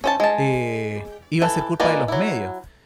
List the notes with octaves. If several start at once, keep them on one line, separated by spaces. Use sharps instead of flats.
C#4 C5 A5
G#3 A5
E3 A4
G#3 A#3 F4 B4 D5
F#3 E4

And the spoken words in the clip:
eh, iba a ser culpa de los medios.